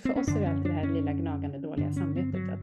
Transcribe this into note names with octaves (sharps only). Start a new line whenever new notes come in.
C4
C#4
F#2 D3 D4
C#4
D4
C#4
G2 D3 D4
C#4
C4
F#3